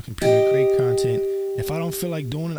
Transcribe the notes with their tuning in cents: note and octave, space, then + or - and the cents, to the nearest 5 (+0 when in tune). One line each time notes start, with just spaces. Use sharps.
G4 +0 D#5 +0